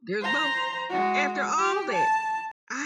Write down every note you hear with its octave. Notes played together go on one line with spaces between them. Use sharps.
C5 A#5
G#3 F#4
G4
A5